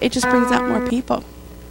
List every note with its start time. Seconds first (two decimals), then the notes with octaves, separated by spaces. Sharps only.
0.23 B3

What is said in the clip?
It just brings out more people